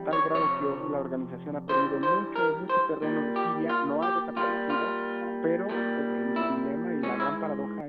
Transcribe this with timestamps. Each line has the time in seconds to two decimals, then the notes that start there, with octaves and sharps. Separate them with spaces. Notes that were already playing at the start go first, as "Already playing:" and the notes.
Already playing: F2 E3 G3
0.13 C#5
0.35 F2 C3 F3 C#5
1.69 G2 E3 G3 C5
2.03 C5
2.36 A#4
2.70 C5
3.02 A#2 G3
3.36 G4
3.69 F4
4.03 G4
4.36 A#2 G3 F4
4.70 F4
5.69 A#2 G3
6.36 E4
7.03 G#2 E3 G#3 C#4
7.20 E4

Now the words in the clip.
tal grado que hoy la organización ha perdido mucho mucho terreno en Siria, no ha desaparecido, pero el dilema y la gran paradoja